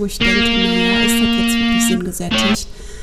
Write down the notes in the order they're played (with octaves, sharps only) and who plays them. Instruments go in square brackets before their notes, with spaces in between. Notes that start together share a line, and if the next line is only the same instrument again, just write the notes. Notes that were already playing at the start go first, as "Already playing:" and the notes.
[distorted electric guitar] A#3
A3 C#5